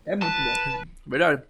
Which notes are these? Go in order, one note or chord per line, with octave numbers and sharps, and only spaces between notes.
B4 A5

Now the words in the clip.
É muito bom. Verdade.